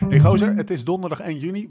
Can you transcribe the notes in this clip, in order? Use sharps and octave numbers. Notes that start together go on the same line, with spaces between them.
G3
D3
G#2
G#3